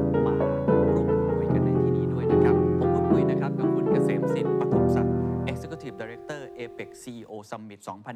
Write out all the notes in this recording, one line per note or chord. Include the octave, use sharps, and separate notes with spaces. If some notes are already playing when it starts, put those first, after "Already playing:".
Already playing: E2 C#3 E3 G3
G#4 A#4
B4 C#5
E2 C#3 E3 G3 A4 B4
B4
G#4 A#4
A4 B4
G#4 A#4
F2 C3 D#3 G#3 G#4
G4
F#4 G#4
A4
F2 C3 D#3 G#3 F#4 G#4
F#4
G4
F#4 G#4
F4 G4
G4
C#3 E3 G3 E4 F#4
G4
E4 F#4
A4
C#3 E3 G3 F#4 G#4
B4
A#4
A4
F#4 G#4
E2 B2 G3 B3 F4 G4